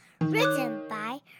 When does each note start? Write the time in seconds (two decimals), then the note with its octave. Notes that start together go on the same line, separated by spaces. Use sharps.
0.21 D#3
0.40 C#5 D6 F#6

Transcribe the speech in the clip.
written by